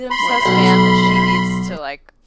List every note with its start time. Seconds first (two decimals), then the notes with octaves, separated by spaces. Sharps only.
0.10 B5 C6
0.46 B1